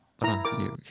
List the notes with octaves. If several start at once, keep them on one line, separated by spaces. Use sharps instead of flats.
E4 A#5
A#4 D6